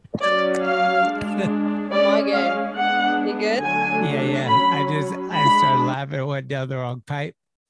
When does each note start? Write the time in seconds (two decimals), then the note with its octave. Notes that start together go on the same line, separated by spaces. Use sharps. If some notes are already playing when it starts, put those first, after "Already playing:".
0.21 F#3 C#4 D5
0.64 F5
1.07 G#3 D4
1.91 G#3 C#4 D5
2.34 F5
2.78 G#3 B3 D4 F#5
3.62 D3 F#3 A3 D4 G#5
4.47 F#3 C#4 B5
5.33 G#3 D4 B5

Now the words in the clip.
On my game. You good? Yeah, yeah. I just, I started laughing, went down the wrong pipe.